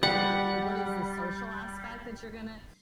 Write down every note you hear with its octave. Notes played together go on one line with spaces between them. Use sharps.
G3 F#5